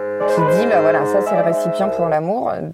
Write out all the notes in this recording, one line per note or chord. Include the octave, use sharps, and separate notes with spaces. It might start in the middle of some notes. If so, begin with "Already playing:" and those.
Already playing: G#2
G#3 D5
C5
B4
G#2 C5
G#2
G#2
G#3 E5
D5
E5
G#2
C2